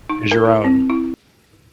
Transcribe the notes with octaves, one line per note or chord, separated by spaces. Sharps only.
D#4
A#4
E4
C4
E4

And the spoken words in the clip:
is your own.